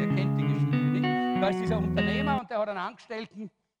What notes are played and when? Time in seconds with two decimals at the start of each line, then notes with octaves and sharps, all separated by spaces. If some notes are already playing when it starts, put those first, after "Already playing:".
Already playing: E3 G#3
0.10 C#3
0.42 D3
0.73 B3
1.04 F#4
1.36 F#3
1.67 E2
1.98 G#3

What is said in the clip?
Er kennt die Geschichte, nicht? Da ist dieser Unternehmer und der hat einen Angestellten